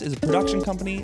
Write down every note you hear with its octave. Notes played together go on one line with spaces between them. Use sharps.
D4
C#4 A4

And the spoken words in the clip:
is a production company